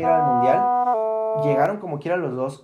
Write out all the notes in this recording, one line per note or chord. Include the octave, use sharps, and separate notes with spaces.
B3
B3
A3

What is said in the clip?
a ir al mundial. Llegaron como quieran los dos.